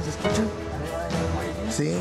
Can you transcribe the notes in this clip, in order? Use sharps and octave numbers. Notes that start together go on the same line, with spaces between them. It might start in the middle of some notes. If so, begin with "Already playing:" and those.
G#3 D#4 F#5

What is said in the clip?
¿Se escuchan? Sí.